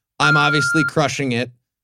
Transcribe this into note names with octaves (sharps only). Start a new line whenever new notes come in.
F6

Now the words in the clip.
I'm obviously crushing it.